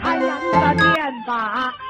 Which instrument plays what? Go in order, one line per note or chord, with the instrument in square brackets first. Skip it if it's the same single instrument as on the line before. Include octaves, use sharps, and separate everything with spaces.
[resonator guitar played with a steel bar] C4 [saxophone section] C#4 F#5
[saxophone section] C5
[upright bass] F2 E3 [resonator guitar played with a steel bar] F3 C#4 A4
[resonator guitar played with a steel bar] G#3 C5 [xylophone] D#6 G#6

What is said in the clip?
看眼那个便把